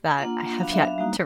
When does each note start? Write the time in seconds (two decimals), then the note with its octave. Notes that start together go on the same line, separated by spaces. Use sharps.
0.18 A#3 D4 F4 F#5
0.58 F#3 B3 D4 F#4 F5
0.71 E5
0.85 F5
0.98 G3 A#3 D#4 F#4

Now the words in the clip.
that I have yet to